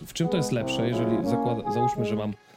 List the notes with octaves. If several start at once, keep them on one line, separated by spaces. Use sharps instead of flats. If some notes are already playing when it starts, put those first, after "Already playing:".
G#3 B3
C2 C3
F3 F#3 G#3 C#4 E4 F4
A#3 C#4
G#4
G#3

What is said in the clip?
W czym to jest lepsze, jeżeli zakłada, załóżmy, że mam